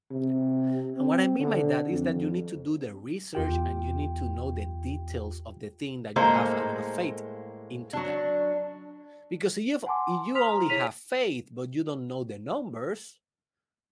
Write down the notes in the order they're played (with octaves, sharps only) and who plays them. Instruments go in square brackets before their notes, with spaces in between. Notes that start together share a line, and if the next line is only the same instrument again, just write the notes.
[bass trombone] C3
C4
D3
F2
[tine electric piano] E2 F4 G4 G5
[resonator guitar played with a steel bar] A2 G#3 A#3 A4 C5 A#5
F#3 D4
[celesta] F#5 G#5 A5 C6 D6
C5 C6 D#6 F6 B6 F7
A#5
E4 G#4 C#5 B6 D#7 F7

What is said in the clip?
And what I mean by that is that you need to do the research and you need to know the details of the thing that you have a lot of faith into that. Because if you, if you only have faith, but you don't know the numbers,